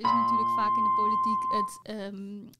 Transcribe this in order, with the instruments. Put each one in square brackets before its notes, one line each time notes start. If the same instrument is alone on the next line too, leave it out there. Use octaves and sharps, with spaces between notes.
[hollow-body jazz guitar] A#2 B5 [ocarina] C6